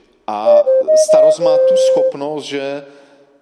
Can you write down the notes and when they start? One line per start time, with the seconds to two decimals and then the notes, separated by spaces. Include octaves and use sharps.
0.45 D5
0.66 C5
0.87 D#5
1.08 D#5
1.41 C5